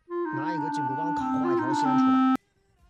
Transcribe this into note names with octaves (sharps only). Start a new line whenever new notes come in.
F4
D#4
D#4
D4
D4
D4
D4
C4
F4
D#4
D4
C4